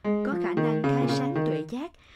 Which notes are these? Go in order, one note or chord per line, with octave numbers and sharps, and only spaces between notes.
G#3
F3
D#3
C#3
A#2
C#3
D#3